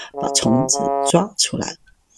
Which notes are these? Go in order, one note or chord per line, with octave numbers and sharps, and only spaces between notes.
C#3
C3
C#3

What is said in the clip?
把虫子抓出来。